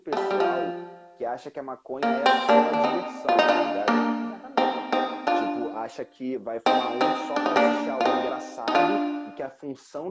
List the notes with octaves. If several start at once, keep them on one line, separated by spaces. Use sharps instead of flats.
A3
G3
G3
F3
A#3
C4
A#3 D4
D4
C4 D#4
F4
D#4
D4 F4
A#3 D4
C4 D#4
C4 D#4
D4 F4
C4 D#4
C4 D#4
D4
D#4
A#3 D4
F4
C4 D#4
D#4
D4 F4